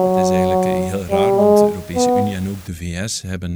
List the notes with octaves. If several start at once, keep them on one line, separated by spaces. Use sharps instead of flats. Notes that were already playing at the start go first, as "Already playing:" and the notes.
Already playing: F#3
G3
G#3
B3